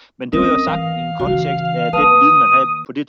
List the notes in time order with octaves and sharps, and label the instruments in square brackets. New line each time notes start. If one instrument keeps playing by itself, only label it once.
[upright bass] C4 C#4 [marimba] A#4 [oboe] D#5
[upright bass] E3 [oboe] F5
[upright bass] C#3 E3 [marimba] F#4
[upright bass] D#3 A#3 [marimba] B4 F5 A5 [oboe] D#6